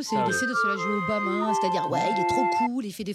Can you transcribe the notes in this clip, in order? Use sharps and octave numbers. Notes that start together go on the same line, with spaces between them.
A4 A5 C6
C5 D#6 G6
A4 D6 F6
C5 C6 D#6
C5
F4
A#5
G4 A5 C6
C5
C5 F5 A5
F4
G4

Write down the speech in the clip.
C'est, il oui. essaie de se la jouer Obama, c'est-à-dire ouais, il est trop cool, il fait des